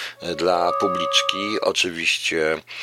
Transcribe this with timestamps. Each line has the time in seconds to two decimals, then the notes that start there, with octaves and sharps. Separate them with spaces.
0.21 C#5
0.65 D6 D#6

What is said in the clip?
dla publiczki. Oczywiście